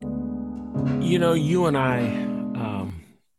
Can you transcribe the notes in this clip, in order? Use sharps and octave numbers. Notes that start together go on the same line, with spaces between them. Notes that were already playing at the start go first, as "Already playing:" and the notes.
Already playing: D2 D3 G#3 B3
E2 C#3 G#3
B2 G#3 D4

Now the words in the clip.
you know, you and I um,